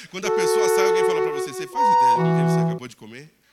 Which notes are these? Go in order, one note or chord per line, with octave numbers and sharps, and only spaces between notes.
F#4 A4
B4 A#5
E3 F#4